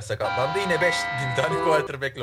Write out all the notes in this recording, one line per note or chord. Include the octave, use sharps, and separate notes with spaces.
B4 F5 G5
A#5 B6 C#7
E3 G4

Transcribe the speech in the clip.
sakatlandı. Yine 5000 tane quarterback'le